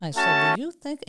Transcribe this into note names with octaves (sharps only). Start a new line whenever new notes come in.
A3 C#4 F#4 A5